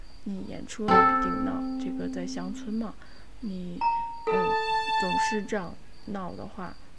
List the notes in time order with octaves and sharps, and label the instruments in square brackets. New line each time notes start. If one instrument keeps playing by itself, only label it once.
[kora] C4 A4
[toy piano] A#5
[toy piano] A4 [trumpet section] A5